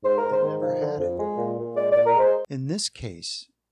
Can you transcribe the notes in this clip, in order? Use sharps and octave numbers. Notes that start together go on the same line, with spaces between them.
G#2 C5
G#2 A#4
C5
D#3
F3
D3
F2
G#3
A#2
A#2
G#3 D5
A#2 D5
A#4
G#3 C5